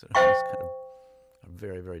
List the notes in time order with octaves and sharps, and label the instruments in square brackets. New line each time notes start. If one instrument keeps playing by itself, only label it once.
[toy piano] C5 E5 G5 C#6